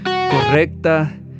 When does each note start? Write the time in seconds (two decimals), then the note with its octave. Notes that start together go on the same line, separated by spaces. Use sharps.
0.07 F#4
0.31 A#4
0.39 G#4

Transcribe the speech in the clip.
correcta